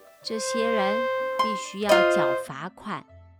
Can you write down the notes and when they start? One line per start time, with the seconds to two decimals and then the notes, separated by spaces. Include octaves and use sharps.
0.25 C5
1.39 C6
1.89 F4 C5 D#5